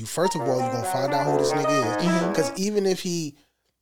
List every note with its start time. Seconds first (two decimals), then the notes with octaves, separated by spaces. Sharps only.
0.24 A#5
0.39 A#2
0.59 C4
0.83 F#3
1.08 D4
1.25 D2
1.49 D#3
1.64 D#5
1.82 G#2
2.07 E4
2.20 E2
2.36 C#4